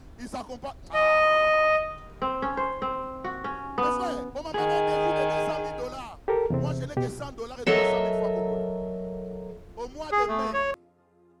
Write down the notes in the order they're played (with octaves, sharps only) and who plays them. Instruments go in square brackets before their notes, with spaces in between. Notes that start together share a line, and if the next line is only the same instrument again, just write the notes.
[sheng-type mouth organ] D#5
[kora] C4
C#4
C5
C4
F#4
C#4
B3
[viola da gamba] D#3 [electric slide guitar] G#4
[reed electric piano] G4 A4 A#4
E2 C3 C4
B2 G4
[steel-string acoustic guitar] F#3 A4 A#4 D#5 E5
[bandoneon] G#4
A3
C#5